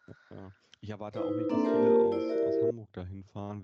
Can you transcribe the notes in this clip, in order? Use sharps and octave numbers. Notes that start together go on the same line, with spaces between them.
D#4 E4 B4 C5
A#3 C4 D4 A4 D5 E5
A#3 F4 G4 A#4 C5 A5
E4 C5 D5
E4 F#4 G4 A#4 E5